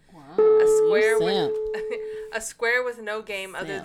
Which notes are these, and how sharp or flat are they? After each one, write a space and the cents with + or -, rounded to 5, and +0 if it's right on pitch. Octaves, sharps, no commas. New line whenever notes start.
A4 -30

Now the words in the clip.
Wow, A you square simp. with a square with no game other Simp.